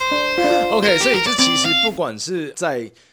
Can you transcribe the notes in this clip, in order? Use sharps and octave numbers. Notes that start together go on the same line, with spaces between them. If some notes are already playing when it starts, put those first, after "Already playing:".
Already playing: C5
D4
F4
D4
F4
C5
A#4
G4
A#4
D5
C4 D5
F5